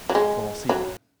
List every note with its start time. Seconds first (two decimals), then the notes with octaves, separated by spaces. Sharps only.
0.09 F#3
0.15 G#3
0.69 F#3